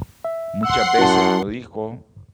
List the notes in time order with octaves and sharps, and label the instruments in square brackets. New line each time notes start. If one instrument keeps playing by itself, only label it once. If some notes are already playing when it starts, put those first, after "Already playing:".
[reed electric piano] E5
[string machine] F#5 C6 [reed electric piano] E6
[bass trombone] F#2 [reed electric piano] E4 A5